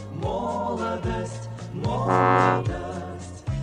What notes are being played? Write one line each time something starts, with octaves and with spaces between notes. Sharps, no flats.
F#2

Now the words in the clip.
молодость, молодость.